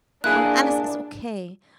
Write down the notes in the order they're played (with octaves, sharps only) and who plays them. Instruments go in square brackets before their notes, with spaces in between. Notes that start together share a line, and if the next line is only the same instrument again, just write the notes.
[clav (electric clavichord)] A#3 E4 G#4 [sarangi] D4 [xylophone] F#6